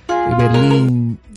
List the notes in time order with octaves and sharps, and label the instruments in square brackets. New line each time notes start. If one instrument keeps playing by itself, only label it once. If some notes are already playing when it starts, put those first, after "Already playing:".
[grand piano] F4 [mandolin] G#4
[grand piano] F4
[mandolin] G#4
[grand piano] G#3 [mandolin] A#4
[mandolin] A#4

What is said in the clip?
Eh, Berlín,